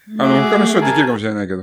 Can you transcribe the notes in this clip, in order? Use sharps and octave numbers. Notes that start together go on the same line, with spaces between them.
F#4 G#4 E5 D6
A#4 G#5 A5